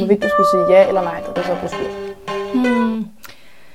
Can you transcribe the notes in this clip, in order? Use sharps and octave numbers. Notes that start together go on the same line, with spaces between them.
D5
G2
F2
G3
G3
B4